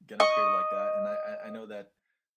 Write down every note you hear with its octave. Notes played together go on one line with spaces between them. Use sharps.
D#5 C#6